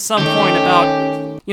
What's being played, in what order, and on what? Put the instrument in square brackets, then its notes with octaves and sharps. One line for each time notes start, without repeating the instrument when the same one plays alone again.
[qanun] D#3 A3 [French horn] C#4 [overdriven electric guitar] G4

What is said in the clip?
some point about, you